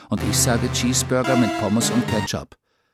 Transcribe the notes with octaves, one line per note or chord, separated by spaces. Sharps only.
E2 C3
E4 F5
D3 G#3
G2 A#5